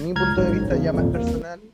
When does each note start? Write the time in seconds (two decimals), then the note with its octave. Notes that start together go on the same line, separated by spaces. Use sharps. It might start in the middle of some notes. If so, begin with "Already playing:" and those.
0.16 C#2 A#5 F6 G#6
0.36 A1 G#2 F#3
0.71 E2 C#3
0.93 G#1 F2 A#2
1.11 D#2 A#3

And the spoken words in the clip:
mi punto de vista ya más personal,